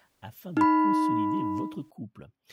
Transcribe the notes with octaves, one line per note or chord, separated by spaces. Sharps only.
D#4 B5